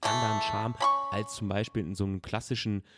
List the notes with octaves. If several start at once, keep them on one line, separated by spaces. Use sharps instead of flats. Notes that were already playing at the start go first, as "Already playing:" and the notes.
E3 G#3 A3
C#4 B5 C#6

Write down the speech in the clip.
anderen Charme als zum Beispiel in so einem klassischen